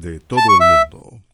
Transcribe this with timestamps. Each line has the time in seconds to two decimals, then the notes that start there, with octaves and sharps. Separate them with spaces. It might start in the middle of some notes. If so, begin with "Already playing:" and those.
0.37 A5
0.49 C#6
0.60 E5